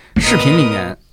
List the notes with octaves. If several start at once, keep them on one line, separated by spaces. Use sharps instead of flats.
A#2 B3 A#4 D#5 D#6